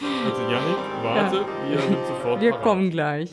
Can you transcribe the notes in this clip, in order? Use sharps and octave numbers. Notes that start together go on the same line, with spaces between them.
G2 G3 C4 G4
G#2 D#3 G3 C4
F3 C4 D#4 G4
C#3 G3 A#3 C#4 F4